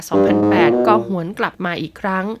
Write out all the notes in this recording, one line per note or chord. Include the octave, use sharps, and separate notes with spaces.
G2
G#2
G#2
A#2
B2
A#2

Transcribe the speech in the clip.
2008 ก็หวนกลับมาอีกครั้ง